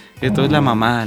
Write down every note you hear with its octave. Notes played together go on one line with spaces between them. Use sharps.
A#2
G#3
D#3
F#3
G#2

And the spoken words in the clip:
que todo es la mamá,